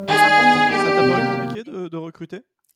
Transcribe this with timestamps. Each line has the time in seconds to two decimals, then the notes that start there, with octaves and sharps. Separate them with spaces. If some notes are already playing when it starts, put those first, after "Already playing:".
Already playing: G3
0.08 D#3 G#4
0.23 D4
0.39 B3
0.55 D#3
0.71 A#3 G4
0.86 D4
1.02 C3
1.18 A#3